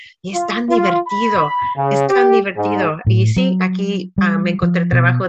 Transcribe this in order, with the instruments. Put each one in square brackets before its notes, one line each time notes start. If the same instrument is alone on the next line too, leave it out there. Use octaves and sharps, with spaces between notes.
[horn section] F4
F4
B5
B5
C#3
G4
G#2
[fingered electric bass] A2
F#3
G3
F3
B2